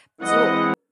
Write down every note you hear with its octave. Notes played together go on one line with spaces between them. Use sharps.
E3 G#3 C4 D#5 F#5